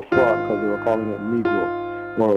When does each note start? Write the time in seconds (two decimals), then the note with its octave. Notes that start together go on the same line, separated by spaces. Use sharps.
0.11 G#1 G#2 D#3 F4
1.45 F4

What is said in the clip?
a fraud because they were calling it Negro, or